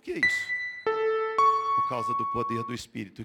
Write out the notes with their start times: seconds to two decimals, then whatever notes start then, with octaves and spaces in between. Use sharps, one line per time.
0.23 B6
0.86 A4
1.38 C#6